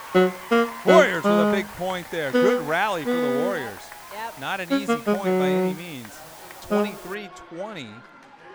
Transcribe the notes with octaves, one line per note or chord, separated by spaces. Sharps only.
F#3
A#3
F#3
G#3
B3
B3
C#4
A#3
G#3
F#3
G#3